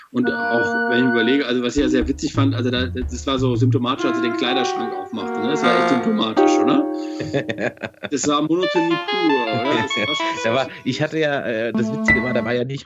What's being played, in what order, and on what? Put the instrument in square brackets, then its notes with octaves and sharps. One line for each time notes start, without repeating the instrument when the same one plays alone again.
[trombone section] A#3 [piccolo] F#6
[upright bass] D#4
D2
A2
F2
D2
B2
A#2
[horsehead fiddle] E4 F4
F#4 G4
A#3 F#4
[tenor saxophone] F3
[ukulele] D#4 F4 G4 C#5
[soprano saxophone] D5
A5
F4
G#4
A5
F5
E4
A4
C#6
C#6
E4
B4
[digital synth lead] A3
[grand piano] B6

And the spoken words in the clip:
Und auch, wenn ich überlege, also was ich ja sehr witzig fand, also da, das war so symptomatisch, als er den Kleiderschrank aufmachte. Ne? Das war echt symptomatisch, oder? Das war Monotonie pur, oder? Das war Da war, ich hatte ja, äh, das Witzige war, da war ja nicht